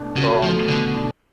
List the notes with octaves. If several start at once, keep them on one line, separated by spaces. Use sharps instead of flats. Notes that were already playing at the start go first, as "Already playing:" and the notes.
Already playing: B2 A3 D4
C#3 F#4
F3 A3
B2 D3
D4